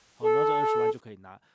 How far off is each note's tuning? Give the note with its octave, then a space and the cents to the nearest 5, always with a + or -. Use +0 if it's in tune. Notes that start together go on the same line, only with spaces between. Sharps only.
A4 -15